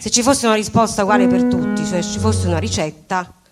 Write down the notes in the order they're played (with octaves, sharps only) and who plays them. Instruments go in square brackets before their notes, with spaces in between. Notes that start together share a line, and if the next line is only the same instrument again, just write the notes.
[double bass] B3
G#3
F#2